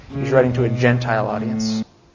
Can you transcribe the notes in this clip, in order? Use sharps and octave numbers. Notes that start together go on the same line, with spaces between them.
C#3
B2
A2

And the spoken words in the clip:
He's writing to a Gentile audience.